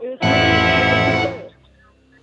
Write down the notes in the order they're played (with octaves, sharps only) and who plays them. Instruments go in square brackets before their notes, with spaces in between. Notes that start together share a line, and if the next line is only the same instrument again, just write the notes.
[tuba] A1 [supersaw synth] F2 A2 [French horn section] F3 E4 [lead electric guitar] F#5